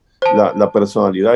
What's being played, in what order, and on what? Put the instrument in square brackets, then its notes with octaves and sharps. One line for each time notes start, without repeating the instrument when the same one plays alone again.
[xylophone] C5 A5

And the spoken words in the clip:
la, la personalidad